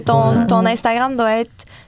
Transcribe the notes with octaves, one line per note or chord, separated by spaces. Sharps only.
C#3
C3
A#3
F#3